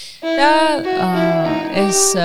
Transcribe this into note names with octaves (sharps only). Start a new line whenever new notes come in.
E4
F#4
E4
D#4
G4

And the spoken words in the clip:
და ეს